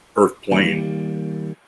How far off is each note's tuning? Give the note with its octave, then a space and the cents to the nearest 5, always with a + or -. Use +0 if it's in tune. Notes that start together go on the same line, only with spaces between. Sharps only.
D#3 +40 G3 +0 A#3 +0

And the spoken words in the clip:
Earth plane.